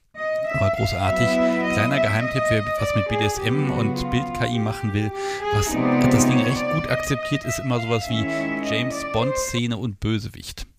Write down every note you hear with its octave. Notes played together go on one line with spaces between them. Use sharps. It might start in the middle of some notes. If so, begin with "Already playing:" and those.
D#5
E5
F5
F#3 B3 E4 E5
D#5
E5
D#5
D5
G#4
C#3 F#3 B3 G4
F#4
F4
G4
G4
G#4
C3 F3 G#3 B3 D#4 D5
C#5
D5
D#5
D#5
E5
F5
D#3 G#3 C#4 E4 E5
D#5
D5
C5